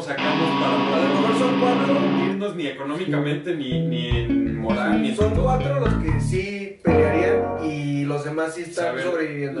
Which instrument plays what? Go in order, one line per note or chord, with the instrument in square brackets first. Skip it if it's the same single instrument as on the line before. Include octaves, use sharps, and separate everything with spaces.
[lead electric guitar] C2 C#3
[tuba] D3
[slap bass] E3
B1
C#4
D2
G#3
A3
F#2
G1
C#3
A1
D1
[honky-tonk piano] F#1 B1 F#2 G#3 A#4 D7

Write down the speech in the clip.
sacamos para no, A lo mejor son cuatro. para no hundirnos ni económicamente, ni, ni en moral, ni en Son todo. cuatro los que sí pelearían y los demás sí están ver, sobreviviendo.